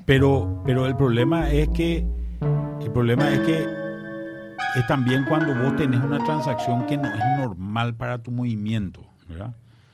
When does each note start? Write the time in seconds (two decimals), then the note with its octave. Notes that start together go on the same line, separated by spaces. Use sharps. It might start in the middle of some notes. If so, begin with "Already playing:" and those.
0.18 F#2
0.65 C#3
1.19 E4
1.41 A1
1.67 A#1
2.41 D3 A3
3.17 D#3 G#3 E4 C#5 G6 A6
4.58 F#5 G5 D#6 G6 G#6
5.08 G#6
5.27 E4
5.41 F#6
5.55 A#2
5.67 C#3
6.02 A#3
6.20 A#5
6.39 D#5
6.58 F5
6.80 D4
7.03 G#6
7.21 F#5